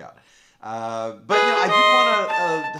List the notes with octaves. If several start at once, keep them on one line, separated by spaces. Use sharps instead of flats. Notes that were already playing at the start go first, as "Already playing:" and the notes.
G#4 B4
D#5 C6
A5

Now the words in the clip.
out. Uh, but you know I did want to uh, to